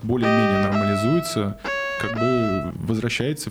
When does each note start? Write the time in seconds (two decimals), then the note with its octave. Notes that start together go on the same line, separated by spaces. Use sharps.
0.22 G4 D#5
0.72 E5
1.65 C#5
2.17 E5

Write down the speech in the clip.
более-менее нормализуется, как бы возвращается